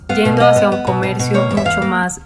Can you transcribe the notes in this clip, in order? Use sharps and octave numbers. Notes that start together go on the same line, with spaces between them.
B3 F5
B2
B3 D#5
B3
B3
B2
B2
B2
A#3 C#5
E2
E5
E2 F5
A#3